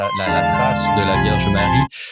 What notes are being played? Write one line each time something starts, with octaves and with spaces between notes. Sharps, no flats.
C6
B5
E2 D3 G#3 D4 F5 A5
A5 C6
A5 C6
C2 C3 F3 G#5 B5
G#5 B5
A5 C6